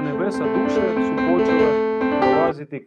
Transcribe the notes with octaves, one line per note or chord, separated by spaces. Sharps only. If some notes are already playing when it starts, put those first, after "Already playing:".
Already playing: C4
A3
C4
A3
C4
D4
A3
C4
C4
C4
A3
C4
A3
C4
D4
G4
A4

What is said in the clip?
nebesa, duše su počele prolaziti